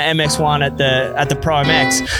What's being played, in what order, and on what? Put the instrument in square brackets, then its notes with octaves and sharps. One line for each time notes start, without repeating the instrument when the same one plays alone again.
[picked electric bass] D#2 [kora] B3 C4
[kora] B2 G#4
[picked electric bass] G1 [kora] C#3 F#4
[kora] B2 A3 [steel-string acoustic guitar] C4 A4 G5 [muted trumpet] B4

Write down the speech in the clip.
MX1 at the at the Pro MX.